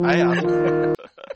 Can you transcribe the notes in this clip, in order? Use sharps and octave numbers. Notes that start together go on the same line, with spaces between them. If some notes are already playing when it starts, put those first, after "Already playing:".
Already playing: F3
F4
D#3 F4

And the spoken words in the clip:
あ、いや、そうか。